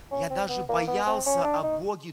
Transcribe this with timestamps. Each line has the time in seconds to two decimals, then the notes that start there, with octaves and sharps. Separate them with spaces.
0.11 C#4
0.30 C4
0.49 B3
0.69 A#3
0.87 B3
1.07 C4
1.26 C#4
1.44 D4
1.63 D#4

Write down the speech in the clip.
я даже боялся о Боге